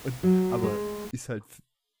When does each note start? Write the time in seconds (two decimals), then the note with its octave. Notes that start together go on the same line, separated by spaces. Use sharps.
0.23 F#3
0.63 G#3